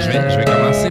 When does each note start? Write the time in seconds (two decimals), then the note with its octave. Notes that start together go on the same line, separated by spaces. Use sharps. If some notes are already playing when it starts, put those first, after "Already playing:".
Already playing: F3 A#3
0.14 C#3
0.46 G#3 E5